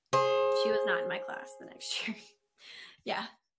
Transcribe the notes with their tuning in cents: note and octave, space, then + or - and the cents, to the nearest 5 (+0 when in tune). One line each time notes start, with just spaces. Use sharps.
G#4 +0 C5 +30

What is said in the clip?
She was not in my class the next year. yeah